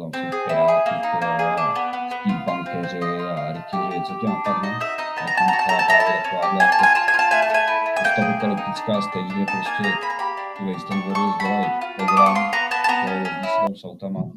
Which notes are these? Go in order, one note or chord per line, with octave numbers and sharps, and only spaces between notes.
C4
G#4
E4
G#4
A#3
D#4
A#3
G#4
D4
B3
B3
B3
F4
F4
C4
C4
F4 D#5
F4
F4
A3
G4
G4
G4
D4
D#4 D5
F#4 D#5
D#4 E5
D#4 D#5
B3 A5
A#5
F#4 A5
F#4 A#5
A5
A4 A#5
A5
E4 A#5
A5
C#4
C#4
G4
A#3 G#5
A5
F4 G#5
F4 A5
G#5
F4
A5
A3 G#5
A5
A3 G#5
E4
A3
G#5
A#3 G5
G#4
A#3
D#4
D4
D4
A4
D4
D#4 A5
A#3 G#5
G#4 A#5
A#3 B5
A#5
G4 B5
D4
D4
G4
D4 C#6
A4
C#6
A4
B5
F#4
B3
F4
D4
D#6
B3 D6
C#6
F4 C6
B3 A#5
B3 A5
A5
B3 A#5
C#4
C#4
E4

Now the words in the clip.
tam jsou piráti tyjo, a steampunkeři a rytíři, co tě napadne. A je tam celá právě takováhle jako postapokalyptická stage, kde prostě ty Wasteland Warriors dělají program, show, jezdí se tam s autama.